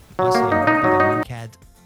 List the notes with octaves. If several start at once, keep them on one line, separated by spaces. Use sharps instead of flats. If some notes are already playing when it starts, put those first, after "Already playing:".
F#3
A#3
D#4
D#4
F#3
D#4